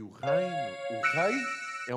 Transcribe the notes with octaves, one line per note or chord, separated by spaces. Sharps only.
C#5 F5
E6 F#6 A#6 C#7 D7 E7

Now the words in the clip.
o reino, o rei é